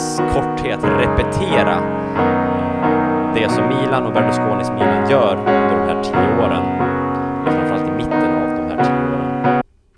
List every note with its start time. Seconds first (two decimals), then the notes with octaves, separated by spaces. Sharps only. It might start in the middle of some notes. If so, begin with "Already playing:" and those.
Already playing: D#3 B3 F#4
0.18 D#3 B3 F#4
0.83 F#2 C#3 G#3 D#4
1.50 F#2 C#3 G#3 D#4
2.15 F#2 D#3 B3 D#4
2.82 F#2 D#3 B3 D#4
3.48 B2 F#3 D#4
4.15 B2 F#3 D#4
4.80 G#2 G#3 C#4 F#4
5.46 G#2 G#3 C#4 F#4
6.13 F#2 C#3 B3 F#4
6.79 F#2 C#3 B3 F#4
7.46 D#3 B3 D#4
8.11 D#3 B3 D#4
8.78 C#3 B3 F#4
9.44 C#3 B3 F#4